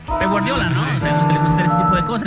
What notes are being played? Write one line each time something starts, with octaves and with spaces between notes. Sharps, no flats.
D#4 E4 D#6
D3 E3 A#3 D4
F5 E6